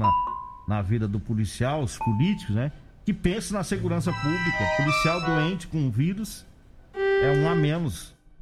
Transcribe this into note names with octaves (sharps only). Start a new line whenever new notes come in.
B5
C6
A5
A1
G5 B5 E6
D#5 A#5
D6 E6
F#4 B4 E5 F#5
G4